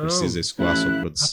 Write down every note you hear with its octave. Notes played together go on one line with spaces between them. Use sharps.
A1 F3 E4 F#6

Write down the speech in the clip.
precisa escoar a sua produção.